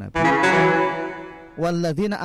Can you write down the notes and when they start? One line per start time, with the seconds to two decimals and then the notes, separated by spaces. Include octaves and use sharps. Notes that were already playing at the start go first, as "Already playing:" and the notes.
0.15 E3
0.24 C#3
0.43 F#3
0.52 E3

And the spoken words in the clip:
nabi walladzina